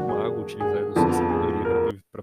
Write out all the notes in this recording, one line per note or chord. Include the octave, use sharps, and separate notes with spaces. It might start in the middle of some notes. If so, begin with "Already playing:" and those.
Already playing: F#2 D#3 A#3 D4 F#4
G#4
G#4
F2 D3 F3 B3
G#4
A#4